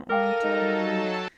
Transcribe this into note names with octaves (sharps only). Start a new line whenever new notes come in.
A4 A#4 F5 G5 D6 A#6 D#7
F#3 D#4 A4 A5